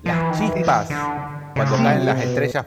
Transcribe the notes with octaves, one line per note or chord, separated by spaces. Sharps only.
F3
E3
D#3
E3
D3
C#3
C3
B2